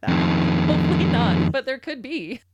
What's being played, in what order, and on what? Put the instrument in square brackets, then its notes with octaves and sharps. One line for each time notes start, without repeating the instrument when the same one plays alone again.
[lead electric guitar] F2 D#3